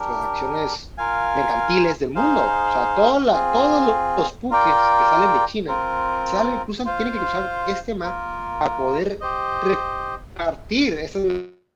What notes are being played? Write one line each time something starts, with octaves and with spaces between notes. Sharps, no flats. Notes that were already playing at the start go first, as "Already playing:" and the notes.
Already playing: D4 G4 A#4
F4 A#4 F5 G#5
D#4 G#4 C5 F5
C4 F4 G#4
F4 A#4 D5 G5
C4 F4 A#4
F4 C5 F5
A#3 F4 A#4
G4 C5 D#5